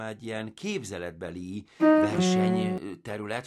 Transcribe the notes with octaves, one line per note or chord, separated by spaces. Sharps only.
D#4
F#3